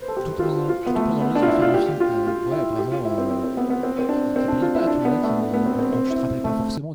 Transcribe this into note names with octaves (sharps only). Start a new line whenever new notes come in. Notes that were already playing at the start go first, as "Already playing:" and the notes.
Already playing: B4 C5
A4
G4
F4
G4
F4
B3
A3
B3
D4
F4
E4
F4
G4
F4
F4
E4
G4
F4
E4
C4
C4
C4
B3
B3
C4
C4
D4
C4
D4
F4
E4
D4
B3
A3
A3
B3
C4
C4
C4
E4
A3